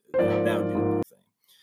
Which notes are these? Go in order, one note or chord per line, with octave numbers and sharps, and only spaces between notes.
C5
G#2 F3 A#3 D5
C5
F4
G#2 F3 A#3